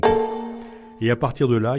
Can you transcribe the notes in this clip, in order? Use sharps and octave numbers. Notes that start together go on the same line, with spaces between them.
A#3 A4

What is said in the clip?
père. Et à partir de là,